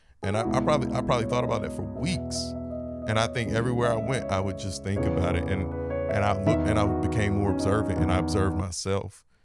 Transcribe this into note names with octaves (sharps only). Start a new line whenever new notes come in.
G#4
F#4
C#2 B2 E4
C#5
D#5
C#5
E2 B2 E5
E5
E5
E5
D#5
D#5
C#5
C#2 C#3 E3
E5
D#5
C#5
E2 C#3 E3 C#5
B4
C#5
E5
E2 D#3 E5
D#5
F#4
C#4
D#4
E2 D#3